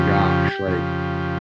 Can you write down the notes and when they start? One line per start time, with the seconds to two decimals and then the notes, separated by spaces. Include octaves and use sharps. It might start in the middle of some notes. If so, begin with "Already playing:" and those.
Already playing: F2 C#3 F3 G4
0.67 F2 C#3 F3